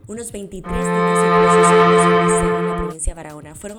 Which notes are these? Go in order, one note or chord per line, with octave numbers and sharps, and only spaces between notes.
F3 A4